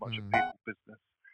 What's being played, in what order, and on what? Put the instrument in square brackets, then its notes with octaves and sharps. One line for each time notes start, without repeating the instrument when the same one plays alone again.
[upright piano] F#5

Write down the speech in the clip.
much mm. a people business